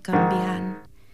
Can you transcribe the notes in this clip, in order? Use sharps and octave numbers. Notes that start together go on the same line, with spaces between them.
G#2 D#3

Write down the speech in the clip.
canviant,